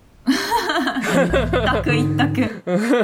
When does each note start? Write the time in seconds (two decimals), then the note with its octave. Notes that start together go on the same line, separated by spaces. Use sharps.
1.14 F3
1.30 B1 G#2 E3
1.89 G#2 D3 D#4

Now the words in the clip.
一択一択。